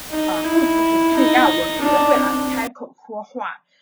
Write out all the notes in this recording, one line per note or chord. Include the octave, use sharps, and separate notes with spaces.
D#4
E4
D#4
D4
C4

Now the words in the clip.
啊，不仅仅是让我学会了开口说话，